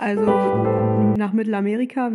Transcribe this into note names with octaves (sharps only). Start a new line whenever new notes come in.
A4
G3 G4 B4
A2
B4
A4 C5
A2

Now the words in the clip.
Also äh, nach Mittelamerika.